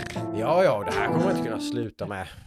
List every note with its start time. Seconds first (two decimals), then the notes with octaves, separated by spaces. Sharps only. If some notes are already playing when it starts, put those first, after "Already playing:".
Already playing: F4
0.16 A2 F3 A3
0.83 A4
0.91 G4
1.00 F4
1.07 A2 E3 B3 E4
1.53 D4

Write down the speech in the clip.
Ja, ja, det här kommer man inte kunna sluta med.